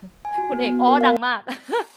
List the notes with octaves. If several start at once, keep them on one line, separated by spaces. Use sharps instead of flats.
G#5
F#4
B3
B3
A#4
F5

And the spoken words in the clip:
คุณเอกอ้อดังมาก